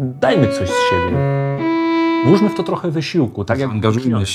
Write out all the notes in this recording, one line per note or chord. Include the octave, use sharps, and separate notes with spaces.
C#4
B4
C#3
E4